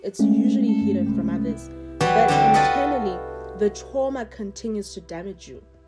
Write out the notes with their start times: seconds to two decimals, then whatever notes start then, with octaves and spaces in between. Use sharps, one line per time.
0.19 G#3 A3 C#4
2.01 E3 F#3 G3 F#4 B4
2.28 D3 F#3 G3 C4 F#4
2.54 F4 F#4 A4 B4 D#5 F#5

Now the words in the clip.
It's usually hidden from others. But internally, the trauma continues to damage you.